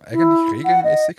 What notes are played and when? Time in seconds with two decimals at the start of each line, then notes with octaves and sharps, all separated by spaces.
0.12 E4
0.65 F#5
0.84 D#5